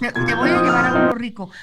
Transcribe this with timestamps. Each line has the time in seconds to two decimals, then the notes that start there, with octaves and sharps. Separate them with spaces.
0.16 A#2 G#6
0.29 G6
0.42 F3 C4 D#4 F6
0.55 D#6
0.68 A#2 F6
0.86 G6
0.94 F3 C4 D#4